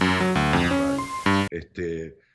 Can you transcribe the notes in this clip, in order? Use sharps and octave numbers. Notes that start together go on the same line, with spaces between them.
F#2
F#3
D2
F2
C#4
C6
G2